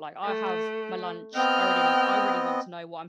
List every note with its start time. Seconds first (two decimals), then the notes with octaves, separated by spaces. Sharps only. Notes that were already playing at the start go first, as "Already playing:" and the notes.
0.24 A3
1.35 B3 C4 D#5 G5 F6